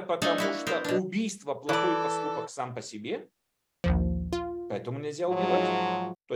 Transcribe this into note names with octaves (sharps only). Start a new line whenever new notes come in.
A3 D4 D#4 A4 G#5
A#3 E4 F#4
B3 A#4 C5
B2 D4
E3 A4 D5
A#1 D#2 F3
F4
G#2 F3 F#3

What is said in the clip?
потому что убийство плохой поступок сам по себе, поэтому нельзя убивать. То